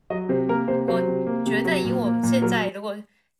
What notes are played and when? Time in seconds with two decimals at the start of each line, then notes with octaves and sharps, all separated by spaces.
0.10 F#3 D#5
0.29 C3 C5
0.49 A#3 A#4
0.68 C3 C5
0.88 F#3 C5
1.08 C3
1.26 A#3
1.46 C3
1.65 F#3
1.85 A#2
2.04 A#3
2.23 A#2
2.42 F#3 A#4